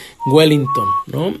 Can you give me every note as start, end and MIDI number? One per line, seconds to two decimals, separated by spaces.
0.20 0.36 82
0.43 0.60 69
0.64 0.97 85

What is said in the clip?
Wellington, ¿no?